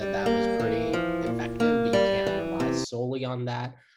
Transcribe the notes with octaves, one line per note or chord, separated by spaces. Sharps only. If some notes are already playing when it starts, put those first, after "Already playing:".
Already playing: G3
A#3
E3
F3
A#2
A#3
G3
E3
C3